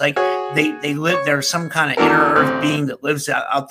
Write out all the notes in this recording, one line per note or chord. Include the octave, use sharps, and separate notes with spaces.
F#4 G#4 C#5
C#5 C#6
E2 E3 D4 F#4 A4 A#4
A1 D2 C4